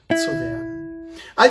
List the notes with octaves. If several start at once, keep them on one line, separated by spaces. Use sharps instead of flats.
E4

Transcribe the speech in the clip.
zu werden. All